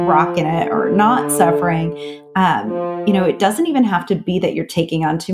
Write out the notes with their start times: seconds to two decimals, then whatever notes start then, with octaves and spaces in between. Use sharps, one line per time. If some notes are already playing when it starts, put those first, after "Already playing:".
Already playing: F3
0.52 D3
2.66 F3